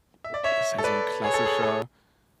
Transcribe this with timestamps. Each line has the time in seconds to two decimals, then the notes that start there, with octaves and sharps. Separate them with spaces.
0.24 E5
0.34 D5
0.44 C#5 E5
0.78 A4
0.84 B4 D5
1.24 G#4 C#5
1.34 A4
1.45 G#4
1.63 A4